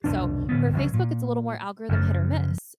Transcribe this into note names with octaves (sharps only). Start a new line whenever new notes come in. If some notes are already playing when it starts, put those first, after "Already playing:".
C2 F2 B2 D4
D1 D2 B3
C#2 C#3 F3 F#3
A#2
F#1 F#2 C3 F3